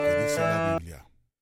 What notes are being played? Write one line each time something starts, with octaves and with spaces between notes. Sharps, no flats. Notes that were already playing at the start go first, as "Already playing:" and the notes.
Already playing: D3 D4
E3